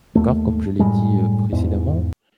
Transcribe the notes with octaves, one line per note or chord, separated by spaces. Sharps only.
D#2 A3
F#2 A2 G3 G#3
E2 G#2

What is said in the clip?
D'accord? Comme je l'ai dit euh, précédemment,